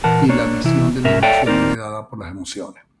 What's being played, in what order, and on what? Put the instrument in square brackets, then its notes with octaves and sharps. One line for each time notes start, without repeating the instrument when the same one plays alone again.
[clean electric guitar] A#2 E3 A#4 F#5 A5
A#3 D4 C#5
C3 E3 E4
C2 G#2 C#4 A#4 E5
A4 C#5 D5 E5 F5 G5
D#2 A#3 C4 D#4 A#4 D5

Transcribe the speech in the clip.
y la visión del negocio viene dada por las emociones.